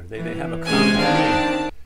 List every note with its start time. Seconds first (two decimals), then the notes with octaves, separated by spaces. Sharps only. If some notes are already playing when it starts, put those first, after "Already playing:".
0.15 E3
0.66 C3 G#3 C#4 G#5
0.98 D#3 C4 D4 F5
1.29 A5